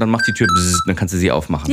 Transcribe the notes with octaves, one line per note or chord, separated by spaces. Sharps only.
G6
G6
E6
E6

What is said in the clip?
dann macht die Tür, bzzz, dann kannst du sie aufmachen.